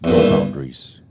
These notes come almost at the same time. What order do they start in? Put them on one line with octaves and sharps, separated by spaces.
E2 D#3 A#2 G2 E3